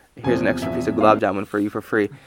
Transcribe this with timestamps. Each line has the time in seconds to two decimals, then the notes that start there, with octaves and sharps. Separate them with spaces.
0.23 E2 C3 F3 G#5
0.62 E2 C3 F3 E5
1.00 A2 E3 A3 C#4 F5